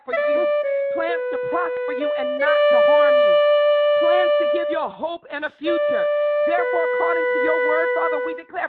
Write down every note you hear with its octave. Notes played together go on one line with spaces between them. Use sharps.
E5
D5
C#5
B4
D5
C#5
D5
D5
B4